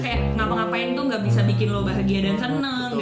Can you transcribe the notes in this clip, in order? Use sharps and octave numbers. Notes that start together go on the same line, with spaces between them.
C#2
F3
A#2
C2
D#3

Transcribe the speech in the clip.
iya. kayak ngapa-ngapain tuh nggak bisa bikin lo bahagia dan seneng Betul.